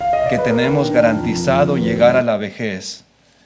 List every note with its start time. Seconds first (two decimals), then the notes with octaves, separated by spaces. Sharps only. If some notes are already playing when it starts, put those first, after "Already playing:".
0.00 F5
0.13 D#5
0.26 D5
0.38 B4
0.50 A#3 A#4
0.66 D#3
0.83 D4
0.99 D4
1.16 F2
1.32 F2
1.48 F2
1.66 D#3
1.81 B3 F#4
1.98 G#3